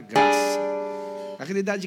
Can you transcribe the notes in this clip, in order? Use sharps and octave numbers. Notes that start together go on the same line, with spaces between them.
G3 D4 G#4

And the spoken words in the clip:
graça. Na realidade,